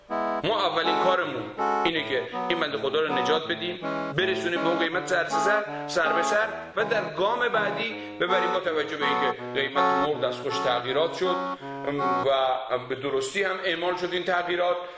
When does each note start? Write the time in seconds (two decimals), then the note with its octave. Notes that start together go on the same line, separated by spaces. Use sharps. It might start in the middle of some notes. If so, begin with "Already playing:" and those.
0.09 G#3 B3 E4
0.47 G#2
0.83 G#3 C#4 F#4 A4
1.22 G#2
1.58 G#3 C#4 F#4 A4
1.95 A2
2.32 F#3 B3
2.70 A2
3.07 F#3 B3
3.44 A2
3.81 E3 G#3 C#4
4.18 A2
4.55 E3 G#3 C#4
4.92 D3
5.29 A3 C#4 G#4
5.66 D3
6.03 A3 C#4 G#4
6.40 E2
6.78 C#3 E3 G#3
7.15 E2
7.53 C#3 E3 G#3
7.90 G#2
8.26 F#3 B3 F#4 A4
8.64 G#2
9.00 F#3 B3 F#4 A4
9.38 B2
9.75 F#3 C#4 F#4 A4
10.12 B2
10.49 F#3 C#4 F#4 A4
10.87 C#3
11.23 F#3 C#4 F#4
11.60 C#3
11.98 F#3 C#4 F#4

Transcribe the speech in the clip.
ما اولین کارمون اینه که این بنده خدا رو نجات بدیم برسونیم به اون قیمت سر سر سر به سر و در گام بعدی ببریم با توجه به اینکه قیمت مرغ دستخوش تغییرات شد. و به درستی هم اعمال شد این تغییرات